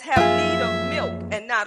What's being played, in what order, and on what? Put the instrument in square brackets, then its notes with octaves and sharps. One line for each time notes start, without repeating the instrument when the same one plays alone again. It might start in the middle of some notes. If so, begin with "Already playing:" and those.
[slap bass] F#2 F3 A#3 [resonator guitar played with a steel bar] F4 G#4 [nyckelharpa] E5